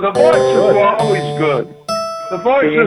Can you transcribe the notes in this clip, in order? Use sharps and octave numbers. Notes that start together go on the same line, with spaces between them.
B2
C3
D3
E5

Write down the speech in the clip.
the voices Good. were always good. The Can voices. you